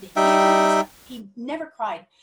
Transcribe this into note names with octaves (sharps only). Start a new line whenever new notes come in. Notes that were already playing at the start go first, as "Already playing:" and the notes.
G3 D#4 E5 G5